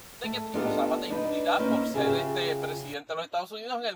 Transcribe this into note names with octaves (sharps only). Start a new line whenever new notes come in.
A3
B3 D4 D#4 F4 G4 A4
D4 D#4 B4
A#3 C#4 D#4 B4 C5
C#3 F4 G4 G#4 E5